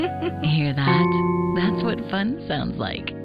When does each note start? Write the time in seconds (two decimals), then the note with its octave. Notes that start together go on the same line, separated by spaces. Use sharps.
0.04 F#5
0.87 F3 F4 F#4 A5 C6 C#7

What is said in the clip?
Hear that? That's what fun sounds like.